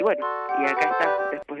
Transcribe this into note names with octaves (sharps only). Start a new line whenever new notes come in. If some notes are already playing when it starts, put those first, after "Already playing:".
Already playing: D5
F#4 A4 C6
G4 F#5
F#4 A4
G4 B4 F#5
A4 C5
G4 B4 D5
G4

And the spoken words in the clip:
bueno, y acá está, después